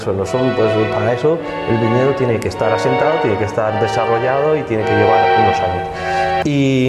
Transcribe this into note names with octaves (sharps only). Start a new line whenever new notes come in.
F#4 B4 E5
D4 F#4 C#5
D4 A#4 C#5 F#5
G4 A#4 D5
F#4 A#4 E5 G5
F#4 C#5 E5 G5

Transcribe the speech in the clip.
suelo. Son, pues para eso el viñedo tiene que estar asentado, tiene que estar desarrollado y tiene que llevar unos años. Y